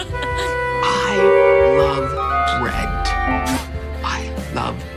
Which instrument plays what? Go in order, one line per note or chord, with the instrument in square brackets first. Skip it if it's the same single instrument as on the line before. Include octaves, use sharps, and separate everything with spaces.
[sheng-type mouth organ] B4
[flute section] G4 A#4 C#5
[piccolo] E6
[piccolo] G5 [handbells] C#6 D#6
[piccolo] F5 [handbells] D#6 F#6
[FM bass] F#1 [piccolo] G5
[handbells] F#5 D6 A#6
[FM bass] C4 [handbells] E5 A5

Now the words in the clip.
I love bread. I love